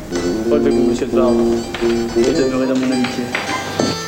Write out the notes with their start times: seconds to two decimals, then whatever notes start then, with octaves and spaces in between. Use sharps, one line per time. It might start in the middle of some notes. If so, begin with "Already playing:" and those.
0.10 F2
0.22 F2
0.33 A2
0.45 A#2
1.13 A#2
1.81 A#2
2.15 A#2
2.23 C3
2.32 E3
2.41 C3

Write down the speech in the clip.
Relevez-vous, monsieur de Varde, et demeurez dans mon amitié.